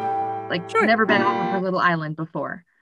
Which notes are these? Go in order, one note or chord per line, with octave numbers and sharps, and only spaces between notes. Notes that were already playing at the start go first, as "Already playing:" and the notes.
Already playing: A2 G3 G5
A#2 G3